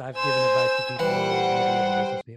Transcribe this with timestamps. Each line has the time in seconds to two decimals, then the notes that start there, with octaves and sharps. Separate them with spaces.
0.16 C5 G#5 E6
0.99 E3 G3 C5 F#5 G5